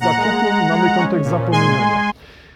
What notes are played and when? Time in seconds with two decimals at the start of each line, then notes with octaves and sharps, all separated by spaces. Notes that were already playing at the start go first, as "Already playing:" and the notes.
Already playing: A#2 F#5 A#5
0.18 G#3
0.44 G#3
0.71 G#3
0.98 C#4
1.25 A#2
1.52 G#3 G#5 C6
1.78 G#3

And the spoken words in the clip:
zakupów i mamy kontekst zapominania.